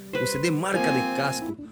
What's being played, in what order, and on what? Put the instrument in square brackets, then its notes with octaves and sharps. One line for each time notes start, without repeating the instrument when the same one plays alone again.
[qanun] B4 C5
[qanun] F3 A#3 [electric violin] C4 G#5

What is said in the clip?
o CD Marca de Casco,